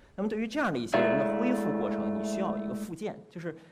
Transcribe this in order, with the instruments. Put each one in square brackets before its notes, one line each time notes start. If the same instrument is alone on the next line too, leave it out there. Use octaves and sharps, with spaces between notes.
[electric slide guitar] G#3 A3 E4 G#4 D5 E5